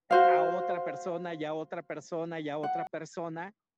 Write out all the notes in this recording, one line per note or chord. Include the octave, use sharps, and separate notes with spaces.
F#4 C5 F5
F#5